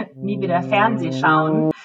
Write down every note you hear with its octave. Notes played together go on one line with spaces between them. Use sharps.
C3
D#3